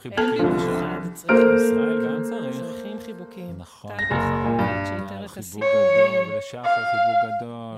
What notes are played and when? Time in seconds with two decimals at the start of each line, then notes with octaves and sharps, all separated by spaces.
0.17 B3 A4 A5
0.39 C2 D3 F3
1.29 A3 A#3 C5 A#5 F6 D7
3.99 A#6
4.11 F#1
4.44 A#2
4.59 G2
5.62 C#5
6.64 F5